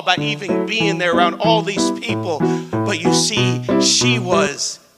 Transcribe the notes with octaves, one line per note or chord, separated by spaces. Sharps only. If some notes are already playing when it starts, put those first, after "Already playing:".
D3
F#3 A3 E4
E3
G3 B3 E4
E3
G3 B3 E4
A2
E3 B3 F#4
A2
E3 B3 F#4
B2
G3 C4 E4
B2
G3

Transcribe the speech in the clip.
by even being there around all these people. But you see, she was